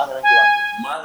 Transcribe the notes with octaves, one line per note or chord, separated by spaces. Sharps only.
G#5